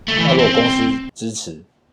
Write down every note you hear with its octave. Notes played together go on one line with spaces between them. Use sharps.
A3
E3
E3
C4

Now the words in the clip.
那如果公司支持，